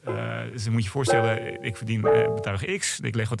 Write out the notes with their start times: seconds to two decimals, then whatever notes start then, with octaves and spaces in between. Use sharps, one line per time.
0.07 F#4 B4
1.07 F4 A#4 C#5 G5
2.04 G4 A4 D5 E5 G#5